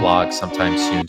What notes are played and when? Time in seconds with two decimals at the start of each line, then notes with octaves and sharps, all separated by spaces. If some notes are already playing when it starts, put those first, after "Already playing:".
Already playing: C4 D#4 F#4
0.48 D4 F#4 A#4 D5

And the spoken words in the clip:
blog, sometime soon.